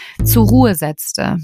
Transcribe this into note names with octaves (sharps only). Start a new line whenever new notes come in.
A1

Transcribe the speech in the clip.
zur Ruhe setzte.